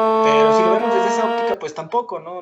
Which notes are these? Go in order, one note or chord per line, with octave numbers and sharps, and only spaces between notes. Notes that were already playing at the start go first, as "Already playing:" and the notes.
Already playing: A3
A#3